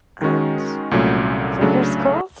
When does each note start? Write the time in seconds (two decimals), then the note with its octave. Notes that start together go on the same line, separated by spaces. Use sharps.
0.22 D#3 G#3 C#4 F#4
0.91 C2 A#2 F#3 A3 C#4
1.61 C#3 F#3 A3 D4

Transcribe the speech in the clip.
and fingers crossed